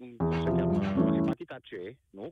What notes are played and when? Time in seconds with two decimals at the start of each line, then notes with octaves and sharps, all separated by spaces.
0.20 E2
0.45 C3 F3
0.70 G2
0.96 E3 A3 C#4